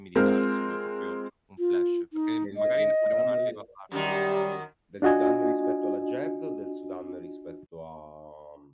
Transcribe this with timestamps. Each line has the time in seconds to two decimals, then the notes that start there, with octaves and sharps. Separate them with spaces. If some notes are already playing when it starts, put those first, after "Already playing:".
0.15 G#3 C4 F4 A#4
1.58 F4
2.13 D#4
2.57 D#5
3.92 F#2 D3 D#3 G3 G4
5.02 D4 F4 F#4 D#5 G#5